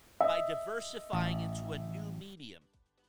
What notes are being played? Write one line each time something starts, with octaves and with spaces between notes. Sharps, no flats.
D#5 E5
A1